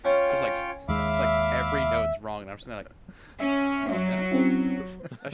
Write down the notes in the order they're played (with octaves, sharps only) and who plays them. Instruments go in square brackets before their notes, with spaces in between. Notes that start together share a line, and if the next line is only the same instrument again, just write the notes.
[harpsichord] C#4 [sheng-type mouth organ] F4 C#5 G5
[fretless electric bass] D#2 G#3 [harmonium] E5 [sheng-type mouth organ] F5 B5 D6
[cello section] C#4 [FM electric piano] E5
[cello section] F#3
[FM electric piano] C4 C#4 E4